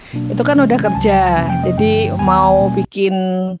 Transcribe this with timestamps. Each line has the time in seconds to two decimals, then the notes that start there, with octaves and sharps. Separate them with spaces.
0.13 B2 F#3 A#3 D4
0.54 C3 E3 G#3 C#4
0.85 G#5
0.95 C#2 C#3 F#3 A5
1.36 F2 C3 F3 A#3 C#4 G#5
1.50 G5
1.63 D#5
1.78 G2 D3 F3 A3 G5
2.19 D#2 D#3 F#3 B3 G#5
2.59 B2 G3 A#3 C#4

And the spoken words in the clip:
itu kan udah kerja. Jadi mau bikin